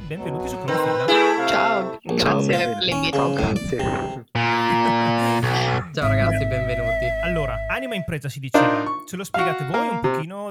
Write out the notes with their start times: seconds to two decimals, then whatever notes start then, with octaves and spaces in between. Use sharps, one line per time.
0.18 B2 F#3
0.68 D#3 C4 B4
1.08 A3 E4 G#4
1.39 C3 F5
2.09 A#1
2.26 C#2
2.53 F4
2.92 C#4
3.13 C#3
3.39 A2
3.56 D5
3.80 C3
4.36 A#2
5.43 B1
6.02 G#1 E5
8.54 D4 D#4 F4 A#4 C5
8.86 C#6
9.34 F#4 F5
9.74 A#3 F5
10.04 C3